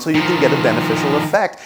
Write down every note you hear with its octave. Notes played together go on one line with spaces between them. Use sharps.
D#3 F3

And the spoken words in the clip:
so you can get a beneficial effect